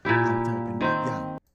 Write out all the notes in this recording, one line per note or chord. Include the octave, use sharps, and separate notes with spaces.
A#2 A#3 E4 G4
D#3 C4 E5 G5